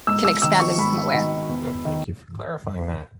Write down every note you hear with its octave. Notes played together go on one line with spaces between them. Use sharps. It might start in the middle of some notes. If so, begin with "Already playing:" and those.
G#2 E6
E6
D#3 E6
C#6
G#2 B5
D#3
E2
D#3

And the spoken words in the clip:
can expand and become aware. Well thank you for clarifying that.